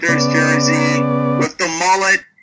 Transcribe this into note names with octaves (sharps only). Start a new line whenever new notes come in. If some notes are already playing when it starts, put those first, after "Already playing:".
C#3 B3 D5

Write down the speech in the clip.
Panthers jersey with the mullet